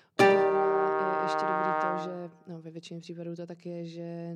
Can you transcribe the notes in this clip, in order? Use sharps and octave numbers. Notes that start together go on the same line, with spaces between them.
D#3 G4 D5